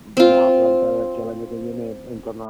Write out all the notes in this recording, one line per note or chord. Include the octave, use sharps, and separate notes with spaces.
C4 F4